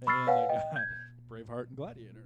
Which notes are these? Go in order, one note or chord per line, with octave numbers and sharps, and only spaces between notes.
B5 C#6 E6 F6 A6 C7
B4 C#5 F5 F#5 G#5
D#5 G5
G6 G#6